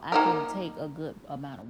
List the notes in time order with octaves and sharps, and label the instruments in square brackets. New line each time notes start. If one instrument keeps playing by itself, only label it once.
[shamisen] A#3 D#4 A#4